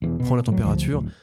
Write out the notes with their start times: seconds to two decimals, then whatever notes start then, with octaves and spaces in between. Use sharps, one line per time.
0.02 E1 E2
0.20 B2
0.48 A2 F#3
0.64 D2 D3 F3
0.93 D1